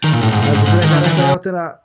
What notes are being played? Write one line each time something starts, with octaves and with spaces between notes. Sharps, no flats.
D#3
A#2
A2
G#2
A2
G#2
G#2
D#3
D3
E3
C#3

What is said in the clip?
Heldur frekar eitthvað í áttina.